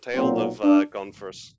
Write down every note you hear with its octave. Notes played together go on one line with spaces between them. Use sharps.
B1 A#2 F#3 C4
D4